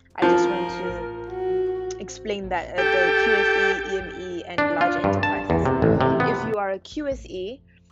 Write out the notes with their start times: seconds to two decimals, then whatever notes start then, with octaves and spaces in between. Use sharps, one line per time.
0.22 F3 A#4
1.30 F#4
2.78 G4 A4 G5
4.58 D4
4.81 F4
5.04 G2
5.23 A5
5.50 E2
5.66 C3
5.82 A1
6.01 C3
6.20 B3